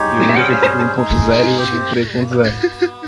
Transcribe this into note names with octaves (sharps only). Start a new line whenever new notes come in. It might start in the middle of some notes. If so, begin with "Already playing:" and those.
Already playing: G#3 D#4 G4 C#5
G3 C#4 G#4 C5
G#3 D#4 G#4
C4 G4 C5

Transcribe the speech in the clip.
E um DVD do 1.0 e outro do 3.0.